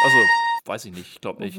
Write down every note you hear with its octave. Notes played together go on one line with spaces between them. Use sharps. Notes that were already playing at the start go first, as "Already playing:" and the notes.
Already playing: A#5